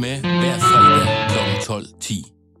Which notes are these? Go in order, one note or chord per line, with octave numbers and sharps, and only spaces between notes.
F3
B1 F#4 E6
G2 D3
C#5
A2 A5
G#2 B4